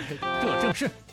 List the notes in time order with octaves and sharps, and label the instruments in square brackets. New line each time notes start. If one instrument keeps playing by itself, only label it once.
[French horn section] C3 F3 [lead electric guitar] G4
[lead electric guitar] G4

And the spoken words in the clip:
这正是